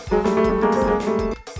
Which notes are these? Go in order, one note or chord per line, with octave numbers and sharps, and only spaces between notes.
F#3 G#3
G3 A3
G3 A3
G3 A3
G#3 A#3
A#3 C4
G#3 A#3
G3 A3